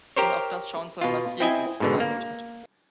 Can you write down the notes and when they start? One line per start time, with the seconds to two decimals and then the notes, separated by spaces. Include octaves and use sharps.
0.16 G4 A#4 C5 C#5
1.01 B2 F4
1.40 C4 E4 D#5 G#5
1.80 G#2 B2 D3
2.00 A#3